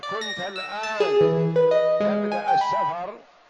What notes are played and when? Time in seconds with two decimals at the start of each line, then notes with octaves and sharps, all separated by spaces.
0.03 D5
0.21 A#6
0.56 E6
0.83 A5
1.00 G#4
1.21 E3
1.56 B4
1.71 D#5
2.00 G#3
2.32 G#5
2.48 G5
2.61 B5